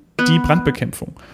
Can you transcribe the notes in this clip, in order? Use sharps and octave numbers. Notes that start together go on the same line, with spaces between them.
B3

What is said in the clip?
die Brandbekämpfung.